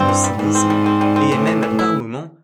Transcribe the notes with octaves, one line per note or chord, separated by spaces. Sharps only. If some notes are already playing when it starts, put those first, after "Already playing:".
Already playing: G2 C4
E3
G3
G#2 E3
C4
G3
C4
G3
C4
A2 E3
E3
E3
E4